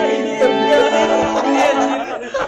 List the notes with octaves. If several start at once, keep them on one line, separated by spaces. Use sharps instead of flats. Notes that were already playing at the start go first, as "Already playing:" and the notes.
Already playing: A3 C#4 F#4 A4
A3 C#4 G4 A4
A3 E4 G4
C#4 E4 A4